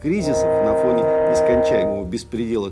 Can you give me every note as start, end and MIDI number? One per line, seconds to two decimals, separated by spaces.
0.20 2.06 52
0.20 2.06 60
0.20 2.06 70
0.20 2.06 75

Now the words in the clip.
кризисов на фоне нескончаемого беспредела,